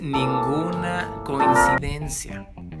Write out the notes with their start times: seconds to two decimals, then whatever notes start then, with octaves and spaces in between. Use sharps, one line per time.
0.13 A2 E3 A#3 A4
1.40 A#2 F3 C4 A4
1.55 A#4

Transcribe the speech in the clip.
ninguna coincidencia.